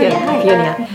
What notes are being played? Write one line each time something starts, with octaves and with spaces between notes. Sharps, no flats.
F4
D5
A#3
F4